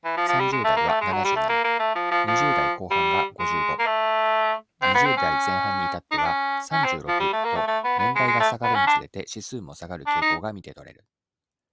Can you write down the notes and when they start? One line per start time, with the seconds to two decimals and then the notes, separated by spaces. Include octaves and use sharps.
0.05 E3
0.17 F3
0.28 F3
0.40 G3
0.52 G#3
0.64 A3
0.76 A#3
0.88 A3
1.01 G#3
1.12 F#3
1.24 G3
1.36 A3
1.49 A#3
1.64 A#3
1.79 A3
1.95 F3
2.11 F3
2.28 F3
2.91 G3
3.39 G#3
3.79 A#3
3.86 A3
4.82 C4
4.94 B3
5.05 C4
5.17 C#4
6.11 D#4
6.18 D4
6.25 C#4
6.72 C#4
6.84 C4
7.08 F3
7.20 G3
7.33 A3
7.44 A#3
7.56 A3
7.67 A3
7.84 B3
7.99 B3
8.16 G#3
8.28 G#3
8.40 A3
8.63 B3
8.75 C#4
8.87 D4
10.07 D4
10.22 D#4